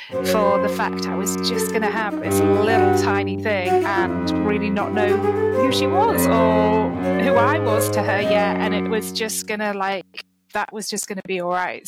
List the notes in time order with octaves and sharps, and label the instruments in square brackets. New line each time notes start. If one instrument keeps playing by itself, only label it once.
[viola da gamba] F#2 [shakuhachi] C5
[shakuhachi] C#5
C5
[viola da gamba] F#2
[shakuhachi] A4
A4
G#4
E4
D#4
[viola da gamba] G2 [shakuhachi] E4
[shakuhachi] D#4
E4
[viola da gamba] G2 [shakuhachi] F#4
[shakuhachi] F#4
E4
[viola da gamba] F2 [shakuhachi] F4
[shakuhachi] E4
D#4
[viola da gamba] G2 [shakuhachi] E4
[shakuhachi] F#4
G4
G#4
A4
C5
[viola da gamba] G2 [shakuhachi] B4
[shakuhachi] C5
C#5
[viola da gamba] F2 [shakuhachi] D5
[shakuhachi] C#5
C5
C5
[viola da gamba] F#2
[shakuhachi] C#5
D5
C#5
[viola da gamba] G#2
[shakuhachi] C#5
C5
C5
D5
[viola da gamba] F#2 [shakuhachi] D#5